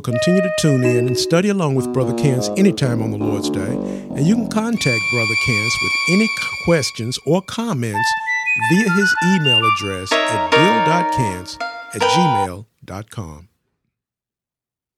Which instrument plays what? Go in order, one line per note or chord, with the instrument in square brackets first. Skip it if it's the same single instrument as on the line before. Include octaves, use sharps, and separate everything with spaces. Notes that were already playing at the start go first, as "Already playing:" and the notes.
[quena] D#5
[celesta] D#4 F#4 E7
[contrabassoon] B2
A#2
G#2
A2
G#1
D2
D2
G1
F1
[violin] C#6 D7
[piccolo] A5
B6
D#7
A5
A6
F6
F#6
A5
F7
D6
[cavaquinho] D#4 A#4 C#5 E5
D#4 A#4 C#5 D5
F5
A#4 B4 G5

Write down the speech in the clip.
continue to tune in and study along with Brother Kance anytime on the Lord's Day. And you can contact Brother Kance with any questions or comments via his email address at bill.cance at gmail.com.